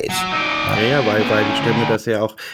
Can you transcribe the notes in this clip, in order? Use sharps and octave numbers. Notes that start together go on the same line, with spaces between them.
F#3
D#4 D5
B3 G5
A3 C#4
D2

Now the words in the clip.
ist. Ja. ja, ja, weil, weil ich stelle mir das ja auch,